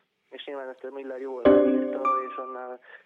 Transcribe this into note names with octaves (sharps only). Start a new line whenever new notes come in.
C4 D4 F#4 G4 C5 D5
D6